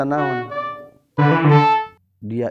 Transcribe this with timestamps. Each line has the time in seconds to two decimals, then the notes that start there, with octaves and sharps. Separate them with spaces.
0.17 F#4
0.50 D5
1.18 D3 B4
1.31 E3
1.44 D3
1.51 A4